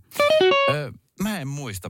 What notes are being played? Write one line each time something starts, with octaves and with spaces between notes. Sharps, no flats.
D5
D#5
F#4
C#5